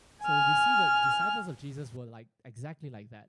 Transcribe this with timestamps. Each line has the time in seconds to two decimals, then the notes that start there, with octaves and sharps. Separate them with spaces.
0.23 G#5 F6